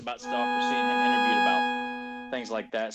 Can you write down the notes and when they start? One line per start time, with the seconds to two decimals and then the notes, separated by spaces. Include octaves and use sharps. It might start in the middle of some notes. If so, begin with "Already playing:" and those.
0.23 B3 G#5